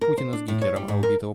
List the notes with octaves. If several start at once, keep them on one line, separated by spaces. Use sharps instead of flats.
A#4
C5
D4
A2
C#5
G3
G#2
A#4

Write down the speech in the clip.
Путина с Гитлером, а убитого